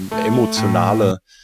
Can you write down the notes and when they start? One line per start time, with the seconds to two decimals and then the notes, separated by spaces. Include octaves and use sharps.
0.11 A3
0.57 A2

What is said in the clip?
emotionale